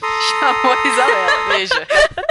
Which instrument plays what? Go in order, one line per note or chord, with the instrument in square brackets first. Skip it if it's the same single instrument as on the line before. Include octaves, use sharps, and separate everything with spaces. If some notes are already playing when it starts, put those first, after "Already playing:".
[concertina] A4 A#5 C6 D#6